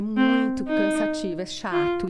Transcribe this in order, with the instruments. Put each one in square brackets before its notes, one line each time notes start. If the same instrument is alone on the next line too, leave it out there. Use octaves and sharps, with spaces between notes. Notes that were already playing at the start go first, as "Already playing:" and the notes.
[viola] C4
D#4
F4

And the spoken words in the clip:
muito cansativo, é chato